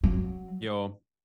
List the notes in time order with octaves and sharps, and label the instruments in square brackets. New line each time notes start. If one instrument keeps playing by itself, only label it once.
[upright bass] F#3